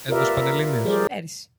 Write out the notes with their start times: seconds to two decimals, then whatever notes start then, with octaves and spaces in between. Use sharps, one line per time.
0.08 F4 G4 A#4 B4 D5 E5
0.85 F3 G3 G#4 A#4 C5 D5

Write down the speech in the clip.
Έδωσες πανελίνε. Πέρυσι.